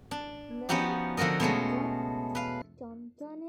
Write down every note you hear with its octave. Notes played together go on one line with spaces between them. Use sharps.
D4
F3 B3 C#4 D#4 F#4 G4
D3 F3 F#4 A#4 D#5
B2 G#3 A3 C#4
B4 F5